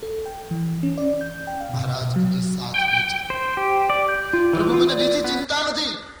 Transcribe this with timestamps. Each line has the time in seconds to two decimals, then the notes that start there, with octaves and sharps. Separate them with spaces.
0.03 A4
0.26 G5
0.51 E3
0.83 C#4
0.98 D5
1.21 G6
1.47 G5
1.60 F5
1.74 C3
2.01 B2
2.16 F#3
2.74 G5
3.30 C5
3.57 G4
3.90 D5
4.09 G6
4.33 F4
4.53 E3
4.74 F4
4.90 D5
5.24 B3